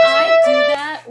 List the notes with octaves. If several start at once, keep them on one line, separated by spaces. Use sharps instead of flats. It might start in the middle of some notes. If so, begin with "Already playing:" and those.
Already playing: E5
D5